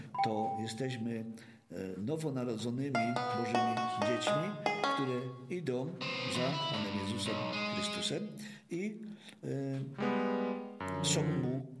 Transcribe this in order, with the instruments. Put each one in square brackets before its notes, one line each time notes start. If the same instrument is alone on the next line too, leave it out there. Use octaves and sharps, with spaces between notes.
[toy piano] G5 B5
[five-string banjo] F5
B3
F#4
F#4
D#4
G#3
G#4
C#4
[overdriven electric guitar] B3 C4
F2 E3
E4
G2
B1
G#3
[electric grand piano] G3 G#3 B3
[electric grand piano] F#2 [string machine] D3 F3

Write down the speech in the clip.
to jesteśmy e, nowonarodzonymi Bożymi dziećmi, które idą za Panem Jezusem Chrystusem i e, są Mu